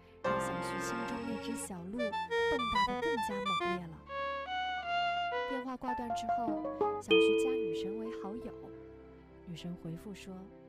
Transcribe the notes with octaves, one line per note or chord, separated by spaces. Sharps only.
C2 F3 C#4 G4 A#4 C5 D5 E7
D5
A5
A#4
D6
B5
B3
A#4
A5
B4
D6
F4
C#5
F#5
F5
B4
A5
F5
F5
D#4
C#5
G#4
E4 A4 D#7 G7